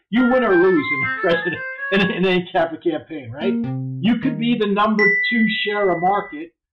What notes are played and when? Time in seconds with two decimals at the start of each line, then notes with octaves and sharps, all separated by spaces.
0.16 A#4
0.29 A4
0.49 G5
0.63 A4
0.77 C6
0.91 C6
1.03 C4
1.17 A4
1.30 G#4
1.42 A5
1.55 C5
1.78 C#5
3.41 A#3
3.64 C3
4.23 D#3
4.99 B6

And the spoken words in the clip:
You win or lose in a president in, in any type of campaign, right? You could be the number two share of market,